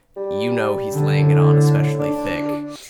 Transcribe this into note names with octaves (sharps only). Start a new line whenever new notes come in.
G3
D3
A2
D4